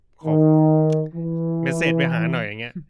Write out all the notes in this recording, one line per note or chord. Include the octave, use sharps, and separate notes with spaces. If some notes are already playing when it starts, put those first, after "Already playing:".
D#3
E3